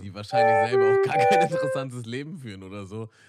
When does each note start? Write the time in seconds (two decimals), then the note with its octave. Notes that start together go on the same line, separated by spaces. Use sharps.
0.33 A4 D5 G5
0.72 G4
1.12 B4 D5 G5
1.52 C5